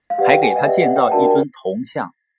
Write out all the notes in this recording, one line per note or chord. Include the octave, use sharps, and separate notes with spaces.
F5
G4 B4 D5 F#5
G5
G#5
D#5
G4 B4 D5 E5
F#5
G5
D4 F#4 A#4 D5 A5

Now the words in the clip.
还给他建造一尊铜像。